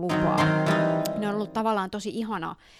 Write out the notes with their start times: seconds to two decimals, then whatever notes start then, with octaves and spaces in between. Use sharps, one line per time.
0.09 D#3 F#3 C4 D#4
0.38 D#3 F#3 C4 D#4 C6
0.66 E3 G3 D#4